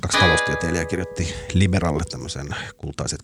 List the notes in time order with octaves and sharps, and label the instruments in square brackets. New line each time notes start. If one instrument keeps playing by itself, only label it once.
[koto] G#4 B4 D5 D#5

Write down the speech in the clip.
kaksi taloustieteilijää, kirjoitti Liberalle tämmöisen kultaiset